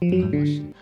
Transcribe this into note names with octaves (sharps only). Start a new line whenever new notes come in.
F3
F#3
G#2
D3